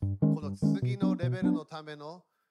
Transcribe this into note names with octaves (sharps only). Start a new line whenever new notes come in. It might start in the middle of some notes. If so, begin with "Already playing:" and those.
G2
D#3 G#3 C#4
G2
D#3 G#3 C#4
B2
F#3 B3 D4
B2
F#3 B3 D4